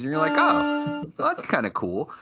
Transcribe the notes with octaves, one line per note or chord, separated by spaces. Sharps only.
D4 F6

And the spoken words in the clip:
And you're like, oh, well, that's kind of cool.